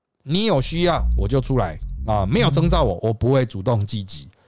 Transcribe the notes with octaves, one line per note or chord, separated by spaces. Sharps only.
D1
A#1
D#1
F1
C2
C#3
G#1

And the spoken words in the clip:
你有需要我就出来啊，没有征兆我，我不会主动积极